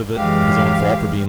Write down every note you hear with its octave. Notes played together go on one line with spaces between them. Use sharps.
F#2 E3 G#3 G4 F5